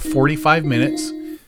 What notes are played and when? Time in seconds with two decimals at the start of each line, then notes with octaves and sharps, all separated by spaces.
0.05 D#4
0.64 F4
0.74 D#4
0.82 F4
0.94 F4